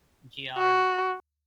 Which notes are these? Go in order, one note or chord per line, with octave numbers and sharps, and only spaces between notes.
F#4